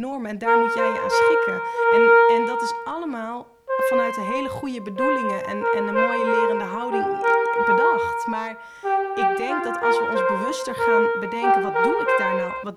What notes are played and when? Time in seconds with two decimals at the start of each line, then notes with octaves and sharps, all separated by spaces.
0.46 A#4
0.78 C5
1.10 A#4
1.76 A#4
3.69 C5
4.98 C5
5.62 A#4
5.95 C5
6.26 A#4
6.91 G4
7.23 A#4
7.56 A#4
8.84 G4
9.16 G4
9.49 F4
9.82 A#4
10.14 C5
10.79 A#4
11.43 G4
11.75 A#4
12.07 C5